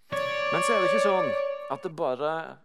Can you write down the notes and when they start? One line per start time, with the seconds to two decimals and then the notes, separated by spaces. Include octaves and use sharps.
0.13 C#5 D5